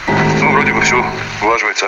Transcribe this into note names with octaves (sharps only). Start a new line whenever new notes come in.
G#1 A2 G4 A#5 B6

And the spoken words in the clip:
Ну, вроде бы все улаживается.